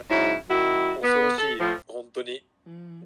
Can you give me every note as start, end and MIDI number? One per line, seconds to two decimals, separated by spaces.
0.10 0.35 44
0.10 0.35 49
0.10 0.35 54
0.10 0.35 64
0.49 0.92 42
0.49 0.92 51
0.49 0.92 64
0.49 0.92 66
1.02 1.33 59
1.38 1.52 69
1.60 1.73 45
1.60 1.73 53